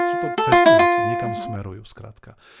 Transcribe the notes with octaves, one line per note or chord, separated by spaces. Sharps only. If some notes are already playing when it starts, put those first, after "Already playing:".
Already playing: F4
A4
F4
E4
F4